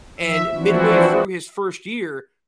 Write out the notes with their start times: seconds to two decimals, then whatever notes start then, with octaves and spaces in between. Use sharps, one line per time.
0.20 F3 E5
0.56 E3 F3 C4 D4 E4 F#4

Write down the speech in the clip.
and midway through his first year,